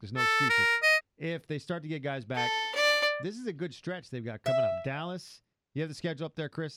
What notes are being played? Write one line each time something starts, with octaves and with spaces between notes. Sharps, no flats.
A4
A#4
D#5
A4
D5
E5